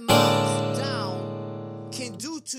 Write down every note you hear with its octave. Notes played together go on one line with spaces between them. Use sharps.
A2 D3 G#3 A#3 D5 A5